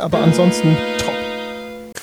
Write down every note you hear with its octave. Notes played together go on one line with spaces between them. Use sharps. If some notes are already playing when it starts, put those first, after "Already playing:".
A3 A#3 D#4 F4 G#4 B4 F5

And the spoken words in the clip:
aber ansonsten top.